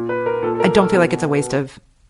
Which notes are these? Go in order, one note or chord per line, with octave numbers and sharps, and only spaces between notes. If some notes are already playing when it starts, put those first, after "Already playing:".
Already playing: A#2
B4
A#4
A#2 A4
A4
A#4
A4
B2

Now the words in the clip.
I don't feel like it's a waste of